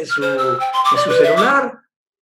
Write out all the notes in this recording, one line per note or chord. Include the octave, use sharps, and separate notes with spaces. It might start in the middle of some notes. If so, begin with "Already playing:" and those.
F6
C5
E6
G5
C6
D6
D5
B4
E5
D6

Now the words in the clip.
en su, en su celular?